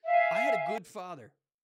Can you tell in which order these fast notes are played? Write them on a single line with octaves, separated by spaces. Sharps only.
E5 F5 G#5